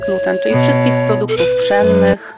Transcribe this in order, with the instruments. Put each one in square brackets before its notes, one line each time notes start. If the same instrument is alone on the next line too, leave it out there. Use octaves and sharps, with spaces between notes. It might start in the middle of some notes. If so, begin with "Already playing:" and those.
Already playing: [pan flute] C#5
[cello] B2
[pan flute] A4
B4
[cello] F#2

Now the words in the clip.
gluten, czyli wszystkich produktów pszennych,